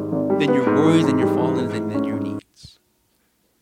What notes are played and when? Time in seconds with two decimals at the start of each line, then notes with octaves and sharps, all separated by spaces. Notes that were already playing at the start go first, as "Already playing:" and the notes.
Already playing: G#1 G#2 G3
0.12 G#1
0.30 G3
0.48 B3
0.67 G#2
0.85 E3
1.04 G#2
1.21 G3
1.39 E3
1.58 G#2
1.76 E4
1.94 C#4
2.12 G#2